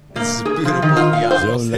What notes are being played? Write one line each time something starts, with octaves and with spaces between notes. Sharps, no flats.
A#3
G#4
F3
D#3
F4
F5
C5